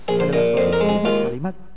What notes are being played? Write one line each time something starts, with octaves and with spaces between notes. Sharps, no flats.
A#1 G#4
C5
A#2 D#5
F2 C5
A#4
G#3
G#4
D#2 F4